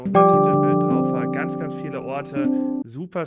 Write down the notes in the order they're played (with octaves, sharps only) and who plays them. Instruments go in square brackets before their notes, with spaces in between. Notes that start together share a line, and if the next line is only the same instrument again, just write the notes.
[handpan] G3
[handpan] F3 [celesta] G4 D5 G5 D6
[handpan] D3
D3
F3
C4
D4
C4